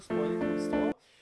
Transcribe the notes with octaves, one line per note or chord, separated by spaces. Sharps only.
F3 A3
A3 D4
A3 D4